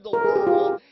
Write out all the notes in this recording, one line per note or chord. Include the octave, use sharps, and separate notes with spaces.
A#4
G#4
G4
F4